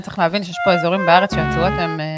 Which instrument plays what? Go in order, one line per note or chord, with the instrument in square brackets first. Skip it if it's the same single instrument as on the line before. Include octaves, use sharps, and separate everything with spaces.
[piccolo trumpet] F5
C5
[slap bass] C#2 A3 [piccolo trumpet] F#4
[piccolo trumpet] G#4